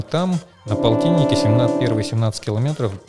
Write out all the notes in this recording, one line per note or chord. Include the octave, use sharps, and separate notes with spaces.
C3 E3 C#4 D4 E4 C5